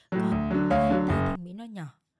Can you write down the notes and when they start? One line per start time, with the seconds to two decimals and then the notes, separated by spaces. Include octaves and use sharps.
0.12 A2 F#3
0.31 D2
0.51 D3 F#3
0.70 D2 C#5 F5
0.90 D3 F#3
1.09 F#1